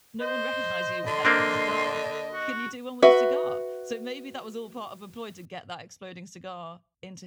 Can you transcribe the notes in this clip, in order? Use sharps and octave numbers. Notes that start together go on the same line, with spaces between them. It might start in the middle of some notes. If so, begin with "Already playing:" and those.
C5 D#5
D3 C6
A#3 C4 D4
F#4
F#4 B4 E5